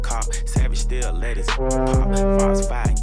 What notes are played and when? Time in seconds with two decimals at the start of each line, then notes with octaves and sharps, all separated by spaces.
1.58 C3
2.05 G3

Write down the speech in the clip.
cop. Savage still let his pop. Fox 5